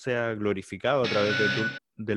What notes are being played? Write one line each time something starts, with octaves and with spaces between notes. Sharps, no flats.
C2 C#4
F#6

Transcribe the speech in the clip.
sea glorificado a través de, de